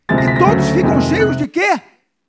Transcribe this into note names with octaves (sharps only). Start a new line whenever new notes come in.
D2 C3 F3 G#3 A6
A#6
B6
A#6
D2 C#3 F#3 A3
F2 C3 D#3 G#3
C3 F#6